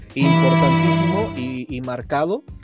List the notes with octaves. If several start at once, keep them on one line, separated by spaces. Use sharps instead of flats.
G2 E3 E4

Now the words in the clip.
importantísimo y, marcado,